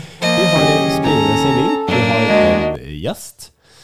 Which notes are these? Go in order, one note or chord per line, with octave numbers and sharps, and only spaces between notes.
F3 A#3 D#5
F#1 D#3 E3 C#4 G4 G#4
D#2 A2 A4 A#5
F#2 F#3 A#3 D4
D2 G#3 F#4 D#5